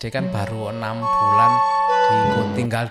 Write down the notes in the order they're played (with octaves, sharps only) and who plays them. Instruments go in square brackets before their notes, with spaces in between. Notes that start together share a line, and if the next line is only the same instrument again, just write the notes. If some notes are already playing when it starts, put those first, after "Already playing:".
[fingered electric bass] F#3
[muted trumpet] A5 [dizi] C#6
[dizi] B4
[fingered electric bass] G2 C#3 G#3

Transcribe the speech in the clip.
D kan baru enam bulan di tinggal